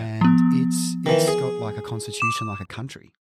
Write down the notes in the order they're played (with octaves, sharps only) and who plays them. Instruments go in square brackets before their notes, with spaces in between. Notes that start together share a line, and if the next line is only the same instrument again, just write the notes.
[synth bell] F3 B3
[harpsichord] D#3 E3
G#4
[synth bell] D6 E7